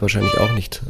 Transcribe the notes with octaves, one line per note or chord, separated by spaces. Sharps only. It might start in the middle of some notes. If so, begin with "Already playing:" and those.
D5